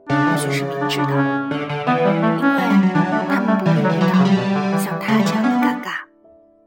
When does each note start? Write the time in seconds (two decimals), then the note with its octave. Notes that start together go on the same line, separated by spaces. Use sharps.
0.08 C#3 D4
0.27 E3
0.35 D3
0.45 C#3
0.81 D4
0.98 D4
1.15 C#4
1.51 D3
1.69 D3
1.87 E3 B3
2.05 G3
2.22 A3
2.41 C#4
2.58 F#3
2.70 G3
2.83 F#3
2.94 E3 D4
3.04 F#3
3.12 A3 D4
3.21 F#3
3.29 G3 C#4
3.47 A3
3.66 E3 G3
3.77 D3
3.84 F#3
3.89 E3
4.01 E3 F#3
4.14 F#3
4.19 C#3
4.25 G3
4.36 B2
4.55 D3
4.72 E3
4.90 E3
5.08 C#3 A3
5.20 G3
5.25 E3
5.32 A3
5.43 B3 C#4
5.61 D4